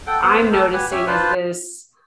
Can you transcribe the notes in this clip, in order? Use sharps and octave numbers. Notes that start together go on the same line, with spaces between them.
A4 F#5 G5
B3 C5 F#5
A4 A#4
G4 B4 F#5 G#5
C#4 G4 C#5 E5
D4 F4 B4 C5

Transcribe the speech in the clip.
i'm noticing is this